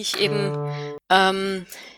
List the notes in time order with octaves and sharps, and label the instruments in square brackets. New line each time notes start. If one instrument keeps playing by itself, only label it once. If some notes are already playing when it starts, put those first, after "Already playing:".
[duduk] D3